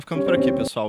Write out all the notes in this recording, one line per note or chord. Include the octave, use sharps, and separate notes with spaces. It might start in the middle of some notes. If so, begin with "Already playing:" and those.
G3 C#4
C4
D#2 C#4
C4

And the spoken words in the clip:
ficamos por aqui, pessoal.